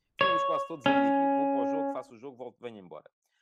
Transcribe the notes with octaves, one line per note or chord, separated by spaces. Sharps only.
C#5
C#4